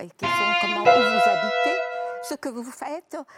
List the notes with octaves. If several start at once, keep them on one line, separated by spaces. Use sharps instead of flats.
F4
B4 E5 F5